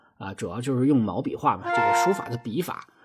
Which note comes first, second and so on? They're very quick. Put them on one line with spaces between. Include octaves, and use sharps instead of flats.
F4 F5 A#4 A5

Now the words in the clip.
啊，主要就是用毛笔画嘛，这个书法的笔法。